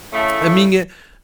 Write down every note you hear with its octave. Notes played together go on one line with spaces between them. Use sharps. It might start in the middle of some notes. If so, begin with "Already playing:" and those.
A2 C#3 A3